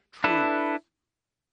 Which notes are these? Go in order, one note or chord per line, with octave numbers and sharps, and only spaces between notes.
D4 E4 A4 B4